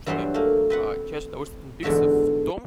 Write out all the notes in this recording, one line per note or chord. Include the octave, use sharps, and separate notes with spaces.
G2 E3 F#3 B3 C5 F#5
A3 A#3
C4 B4 F#5
E2 G#2 D3 F#4 E5